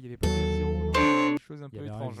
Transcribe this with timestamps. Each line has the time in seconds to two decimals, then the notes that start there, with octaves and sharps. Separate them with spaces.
0.23 D#2 F#3 A4
0.94 C4 D4 C#5